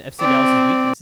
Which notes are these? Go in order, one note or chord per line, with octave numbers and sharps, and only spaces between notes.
C4 D5